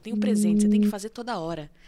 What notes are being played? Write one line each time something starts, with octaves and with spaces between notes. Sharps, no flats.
G#3